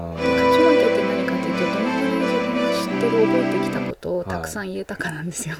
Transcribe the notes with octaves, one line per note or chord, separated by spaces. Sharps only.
A2 F#3 C4 E4 B4 D5
B4 D5
A4 C5
B4 D5
B4 D5
C3 G3 B3 D4 E4 G4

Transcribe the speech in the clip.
勝ち負けって何かというとどのぐらい自分が知ってる覚えてきたことをたくさん言えたかなんですよ。